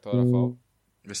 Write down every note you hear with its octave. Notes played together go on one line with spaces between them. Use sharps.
B2